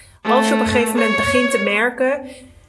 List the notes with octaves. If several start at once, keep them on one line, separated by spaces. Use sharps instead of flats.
A3
C#5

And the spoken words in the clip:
Als je op een gegeven moment begint te merken